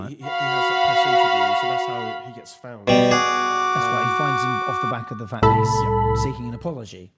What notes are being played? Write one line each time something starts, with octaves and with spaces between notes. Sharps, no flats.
F#4 F5 B5
B2 G3
F#4 G#4 D6
C2 A2 A4 B5